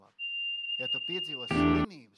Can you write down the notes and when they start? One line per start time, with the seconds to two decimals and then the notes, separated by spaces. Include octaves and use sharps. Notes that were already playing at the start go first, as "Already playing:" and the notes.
0.19 F7
1.51 E2 A3 D4 G4